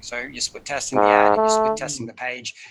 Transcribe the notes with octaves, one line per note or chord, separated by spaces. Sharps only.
G#2
A3